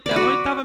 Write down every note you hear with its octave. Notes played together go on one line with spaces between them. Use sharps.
D5
B4
F#4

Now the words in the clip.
telão e estava